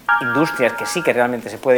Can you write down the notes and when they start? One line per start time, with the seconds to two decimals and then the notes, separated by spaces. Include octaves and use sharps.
0.08 G#5 A#5 D6 F6 G6 G#6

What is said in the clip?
industrias, que sí que realmente se puede